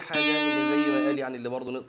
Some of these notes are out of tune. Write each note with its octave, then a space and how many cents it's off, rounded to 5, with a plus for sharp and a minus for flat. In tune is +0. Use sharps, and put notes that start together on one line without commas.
D4 +35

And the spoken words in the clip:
حاجة إن زي ما قال يعني اللي برضه